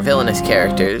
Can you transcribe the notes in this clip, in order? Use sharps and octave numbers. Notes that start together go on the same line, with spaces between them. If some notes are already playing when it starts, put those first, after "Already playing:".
Already playing: G3
F2 F4
C#3
C4
G3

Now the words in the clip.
villainous characters.